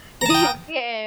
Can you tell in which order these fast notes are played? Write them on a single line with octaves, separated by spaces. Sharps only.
A#5 A5 D#6 G5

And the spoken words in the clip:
Jadi Oke.